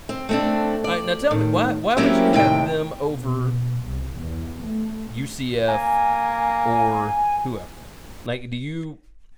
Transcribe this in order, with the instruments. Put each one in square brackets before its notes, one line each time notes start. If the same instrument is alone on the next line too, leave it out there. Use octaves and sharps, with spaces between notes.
[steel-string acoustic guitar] C4
A3 C4 D4
D5
A2 D#3
F#3 A#3 C4 C#4 E4 G4
D#2 A2 C3 D#3 F4 G5
[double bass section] B2
C2
E2
A3
[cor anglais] A#3 [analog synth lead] G#5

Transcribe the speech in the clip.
All right, now tell me why why would you have them over UCF or whoever? Like, do you?